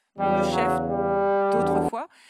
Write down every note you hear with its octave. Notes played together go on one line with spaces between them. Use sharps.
E2 C#3 F#3 G3
F#3
G3
E2 D3 F#3